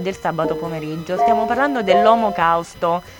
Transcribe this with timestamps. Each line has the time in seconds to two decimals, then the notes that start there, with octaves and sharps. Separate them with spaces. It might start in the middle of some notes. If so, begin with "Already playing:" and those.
Already playing: A#4
0.44 D#4 A#4 D#5
1.17 G#4 F5 A#5
1.89 C5 F5 C6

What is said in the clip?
del sabato pomeriggio. Stiamo parlando dell'Omocausto,